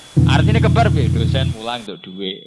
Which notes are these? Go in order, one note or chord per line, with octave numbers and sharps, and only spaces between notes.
F2 B2 D3 E3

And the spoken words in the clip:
Artinya kembar piye? Dosen mulang untuk duit.